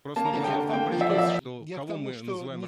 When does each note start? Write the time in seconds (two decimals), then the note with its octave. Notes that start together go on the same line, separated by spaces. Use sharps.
0.16 A#3 A5
0.25 A#5
0.34 D3 A5
0.44 G5
0.54 D3
0.73 A#3 G5
0.92 F3
1.01 E5
1.10 F3 D5
1.18 E5